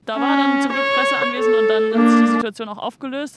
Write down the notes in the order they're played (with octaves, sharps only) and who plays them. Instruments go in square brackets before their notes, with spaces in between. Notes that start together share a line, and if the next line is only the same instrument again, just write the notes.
[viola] C#4
C#5
A4
A#3 D4